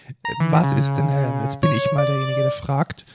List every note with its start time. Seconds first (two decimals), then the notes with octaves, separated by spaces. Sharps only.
0.25 A#5
0.40 E3
0.63 C#3
1.63 C#5
1.98 D5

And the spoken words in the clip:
was ist denn Helm? Jetzt bin ich mal derjenige, der fragt.